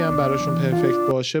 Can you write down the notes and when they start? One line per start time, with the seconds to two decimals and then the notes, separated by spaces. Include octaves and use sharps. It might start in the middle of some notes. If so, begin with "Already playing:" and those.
Already playing: B3 D4
0.10 C2
0.40 E3
0.72 D4 F4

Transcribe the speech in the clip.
هم براشون perfect باشه